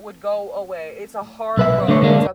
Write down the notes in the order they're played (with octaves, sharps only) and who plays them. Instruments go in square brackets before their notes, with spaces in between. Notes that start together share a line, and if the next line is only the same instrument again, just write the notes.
[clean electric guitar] B1 B4 E5
D3 A3 C#5
D3 G#3 A#3 D4